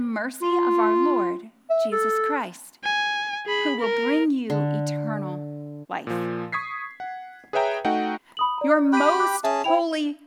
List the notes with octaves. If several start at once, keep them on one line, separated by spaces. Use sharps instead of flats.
F4
E5
A4
G#5
G#4 B5
A#4
D3
A#2 F3
C#6 D#6 G#6 B6 C7
F#5
G#4 B4 C#5 E5 G5 A#5
A3 D#4 F#4 F#5 G5
B5 D#6 F#7
D5 A#5
G4 G5 B5 F#6 B6 D#7
D6 F#6
C#4 G#4 E5 A5
E4 C5 G5 F7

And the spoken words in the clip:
mercy of our Lord Jesus Christ, who will bring you eternal life. Your most holy